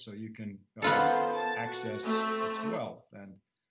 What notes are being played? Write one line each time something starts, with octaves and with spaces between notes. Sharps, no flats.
D#3 B3 F4 A4 C5
A5
F#4
A3 C4